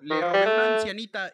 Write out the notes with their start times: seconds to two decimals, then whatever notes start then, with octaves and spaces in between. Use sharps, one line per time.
0.10 D#3
0.21 F3
0.33 G3
0.45 A3